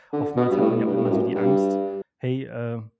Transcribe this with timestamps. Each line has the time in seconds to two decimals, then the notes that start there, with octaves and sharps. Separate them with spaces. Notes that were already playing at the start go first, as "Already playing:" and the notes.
0.13 D3
0.37 B2
0.51 G2
0.61 A2
0.86 G2
0.97 A2
1.04 G2
1.11 F#2
1.35 G2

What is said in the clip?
Oftmals hat man ja auch immer so die Angst, hey, äh,